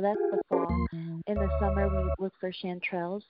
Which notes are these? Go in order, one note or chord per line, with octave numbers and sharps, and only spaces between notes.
F4 G4 G#4
C#4 F#4 G#4 A#4 C5 D5
D#2 F3 A#3 C6
E3
D2 C#5 E5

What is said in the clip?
That's the fall. In the summer, we look for chanterelles.